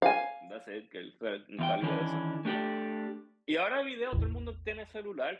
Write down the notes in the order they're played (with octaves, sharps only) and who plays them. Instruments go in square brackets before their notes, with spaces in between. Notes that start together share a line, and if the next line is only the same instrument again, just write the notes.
[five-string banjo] F5 G#5
[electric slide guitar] E2 F4 G5
D#3 E3 C#4 D4 G#4
A3 D4 G4 A4 D5
[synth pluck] A1 E2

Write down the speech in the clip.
That's it, que él se encargue de eso. Y ahora el video, todo el mundo tiene celular